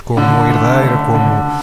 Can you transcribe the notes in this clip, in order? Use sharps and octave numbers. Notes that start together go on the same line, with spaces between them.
D3
A3
D3
D3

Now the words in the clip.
como A Herdeira, como